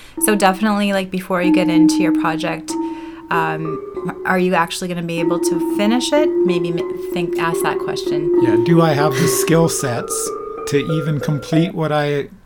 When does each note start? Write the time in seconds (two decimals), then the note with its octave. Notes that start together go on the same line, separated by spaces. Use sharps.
0.17 E4
1.44 D#4
1.75 D#4
2.70 E4
3.33 G4
3.65 G#4
3.97 F#4
5.18 E4
5.23 F4
5.38 E4
5.54 E4
5.70 E4
5.86 E4
6.17 F4
6.48 F#4
6.80 F#4
7.12 F4
7.43 F#4
7.52 G4
7.61 F#4
7.75 F#4
8.06 F4
8.34 F4
8.38 E4
8.70 F#4
9.00 G4
9.24 G4
9.33 F#4
9.64 A4
9.79 A4
9.96 A#4
10.10 A4
10.27 G#4
10.58 A4
10.89 B4
11.21 B4
11.53 E5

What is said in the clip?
So definitely, like before you get into your project, um, are you actually going to be able to finish it? Maybe think ask that question. yeah, do I have the skill sets to even complete what I